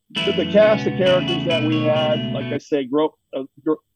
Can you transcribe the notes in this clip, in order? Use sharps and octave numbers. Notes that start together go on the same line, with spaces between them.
F#2 E3 A3 E4
C#2 B2 B3 C#4
E2 C#3 A3 E4
F#4
B2 A3 B4
C#5
C#2 B2 A3
B2 A3